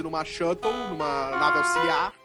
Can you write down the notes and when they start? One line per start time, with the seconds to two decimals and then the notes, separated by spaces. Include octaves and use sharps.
0.63 B3
1.00 A#4
1.32 F4 F#4
1.75 B4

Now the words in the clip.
numa shuttle, numa nave auxiliar,